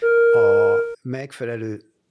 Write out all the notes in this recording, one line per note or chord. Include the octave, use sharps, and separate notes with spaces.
A#4